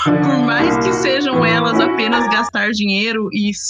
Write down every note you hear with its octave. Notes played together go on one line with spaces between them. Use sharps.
D3 F3 D4
C2 A#2
F#4
A2 E3
C#4 E4 F#4
G#5 A#5 D6 G#6 A6